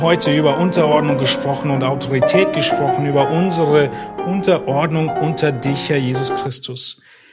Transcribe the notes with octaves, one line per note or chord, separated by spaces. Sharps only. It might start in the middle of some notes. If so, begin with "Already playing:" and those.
Already playing: A2 F3 A#3 C4 A#4 C5
A3 A4
C4 C5
A#3 A#4
A#3 A#4
G2 D#3 F#3 A#3 A#4
B3 B4
C4 C5
C#4 C#5
F#2 D3 F#3
D4 D5
D5
D#4 D#5
E4 E5
A#2 F#3 F4 F5
F#4 F#5
G#4 G#5
G#2 F3
G4 G5
F2 C3 F3
F5
F#4 F#5
A#2 F3
G4 G5
G4 G5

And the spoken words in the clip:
heute über Unterordnung gesprochen und Autorität gesprochen, über unsere Unterordnung unter dich, Herr Jesus Christus.